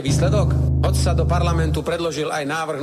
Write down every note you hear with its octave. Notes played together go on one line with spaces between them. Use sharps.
D#2 C3 D#3